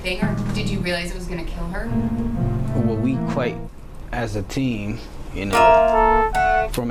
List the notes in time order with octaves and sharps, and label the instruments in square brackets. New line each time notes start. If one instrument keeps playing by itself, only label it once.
[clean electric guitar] A#2 D#3 G3 G#3
[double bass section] C#2 G2 A#2 A3 A#3
A2 C3 F3
G#2 A3
A2 E3 A#3
[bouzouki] A#3 F4 E5
[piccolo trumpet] A4
[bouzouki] A3 [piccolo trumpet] F#5